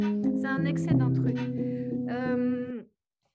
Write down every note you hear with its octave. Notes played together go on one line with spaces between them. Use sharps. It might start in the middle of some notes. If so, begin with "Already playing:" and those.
Already playing: G#3
C4
E3
C3
B3
B3
B3
B3